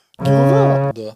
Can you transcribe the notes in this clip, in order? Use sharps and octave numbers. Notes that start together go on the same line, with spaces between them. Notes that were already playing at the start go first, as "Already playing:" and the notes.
C#3